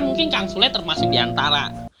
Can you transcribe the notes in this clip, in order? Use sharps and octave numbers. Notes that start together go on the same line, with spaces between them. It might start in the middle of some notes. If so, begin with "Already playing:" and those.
Already playing: F2 E3 G3 E5
A#1 A#2 F3 F5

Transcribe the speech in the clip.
mungkin Kang Sule termasuk di antara